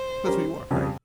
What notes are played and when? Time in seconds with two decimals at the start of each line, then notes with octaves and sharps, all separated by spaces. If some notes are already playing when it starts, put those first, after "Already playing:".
Already playing: C5
0.26 G3 C#4 G4 A#4
0.71 F2 C#3 G3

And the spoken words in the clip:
Depends who you are. Right.